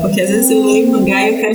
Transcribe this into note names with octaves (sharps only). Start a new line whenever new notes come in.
C4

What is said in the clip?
Porque às vezes eu leio o mangá e eu quero